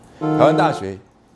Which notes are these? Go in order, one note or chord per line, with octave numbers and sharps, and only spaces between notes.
D#3 F#3 F4 A4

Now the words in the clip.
台湾大学